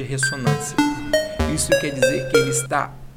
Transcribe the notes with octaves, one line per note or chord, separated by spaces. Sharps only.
G6
D3
D4
D#5
D#2
C#5
C5
A#4